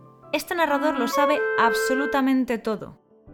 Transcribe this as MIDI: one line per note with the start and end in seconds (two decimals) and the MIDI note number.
0.67 1.08 61
0.67 1.11 64
1.12 1.30 73
1.12 1.31 85
1.35 2.13 69
1.35 2.22 72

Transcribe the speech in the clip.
Este narrador lo sabe absolutamente todo.